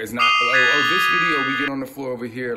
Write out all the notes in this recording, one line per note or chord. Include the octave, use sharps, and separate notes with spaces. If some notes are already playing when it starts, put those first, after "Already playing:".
D6 D#6 C7 D#7 F7 G7
F#6 G#6 A6 B6 D#7